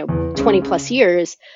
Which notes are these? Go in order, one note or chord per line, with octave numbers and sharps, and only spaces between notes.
E2
C#3 G#3 C#4
C#3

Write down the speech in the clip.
know 20 plus years,